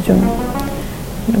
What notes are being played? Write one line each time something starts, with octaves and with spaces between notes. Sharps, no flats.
D2 D3 F3
A#3
B3
C#4